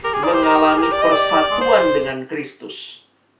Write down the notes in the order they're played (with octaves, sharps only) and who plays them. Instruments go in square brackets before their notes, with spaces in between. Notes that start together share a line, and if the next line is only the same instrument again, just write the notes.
[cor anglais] G4 [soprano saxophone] A#4
[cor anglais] G4 [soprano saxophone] G#4
[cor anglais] D#4 [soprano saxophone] D5
[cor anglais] G4 [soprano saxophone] C5
[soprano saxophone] A#4
G#4
A#4
D5
D#5
D5
[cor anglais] G4
G4
G#3
[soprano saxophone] C5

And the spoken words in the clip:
mengalami persatuan dengan Kristus.